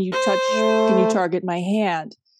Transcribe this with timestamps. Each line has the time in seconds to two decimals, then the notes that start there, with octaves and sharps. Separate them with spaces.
0.12 C5
0.51 A3